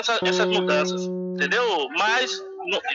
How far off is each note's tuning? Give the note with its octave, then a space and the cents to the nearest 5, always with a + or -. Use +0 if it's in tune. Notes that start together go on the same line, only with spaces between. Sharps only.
F#3 -25
G4 -35